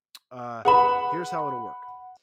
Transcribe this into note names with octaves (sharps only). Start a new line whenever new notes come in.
G#4 B4 F#5 B5 E7